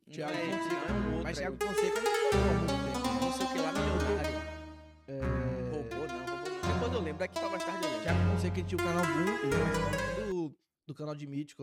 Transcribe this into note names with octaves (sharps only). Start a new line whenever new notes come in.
D#4
E4
E4
F4
B1 B2 G#3
G#4
A4
A#4
G#4
A4
C#2 B2 G3 G4
C#4
B3
C4
C4
C4
C#4
D#2 D#3 G#3 D4
D#4
D#4
C#2 B2 F#3
F4
F4
F4
F#4
F2 D3 F#3 F4
E4
E4
D#4
G1 F#2 C#3 F3
F4
F4
E4
G#4
G#1 G2 E3 A#4
B4
C#5
C5